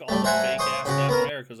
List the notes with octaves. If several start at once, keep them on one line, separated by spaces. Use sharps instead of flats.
G3 A3
C5 E5 F#5 G#5 A#5
C5 C6 C#6 D#6
C#3 F#4
B3 A#4